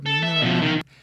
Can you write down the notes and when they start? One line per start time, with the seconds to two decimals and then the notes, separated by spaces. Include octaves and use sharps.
0.06 A4
0.23 E5
0.42 B2 F3
0.62 D#3